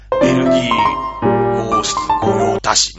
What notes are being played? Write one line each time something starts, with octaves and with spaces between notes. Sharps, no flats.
C5
C3 F3 D5
E5
C6
A#5
C6
A#2 G3
D6
C6
A5
A2 G3 G5
F5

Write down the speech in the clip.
ベルギー、合質、御用達。